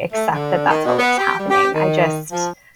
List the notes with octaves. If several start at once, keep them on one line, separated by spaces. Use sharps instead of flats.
A3
D3
D#3
B2
B3
G4
G3
G4
D#3
F3